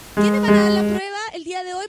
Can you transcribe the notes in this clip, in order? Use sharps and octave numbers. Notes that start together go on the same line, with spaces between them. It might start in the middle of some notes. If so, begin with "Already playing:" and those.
G#3
G#3